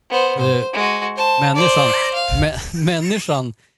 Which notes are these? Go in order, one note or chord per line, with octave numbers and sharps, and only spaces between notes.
B3 C5
C5
G#3 F#4
C5 A5
C5 D5
F5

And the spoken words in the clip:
kan- eh, människan, mä, människan